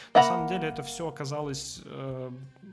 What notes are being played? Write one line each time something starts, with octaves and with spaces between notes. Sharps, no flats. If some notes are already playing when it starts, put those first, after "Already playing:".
A#3 E5 F#5 A#5 B5